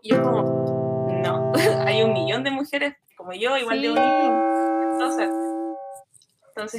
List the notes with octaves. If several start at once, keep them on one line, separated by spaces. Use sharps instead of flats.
A2 C3 E3 C4
C#5 G5
E4